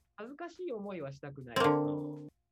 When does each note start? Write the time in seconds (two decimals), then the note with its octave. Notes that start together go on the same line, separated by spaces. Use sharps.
1.56 C4
1.60 A#3
1.64 D3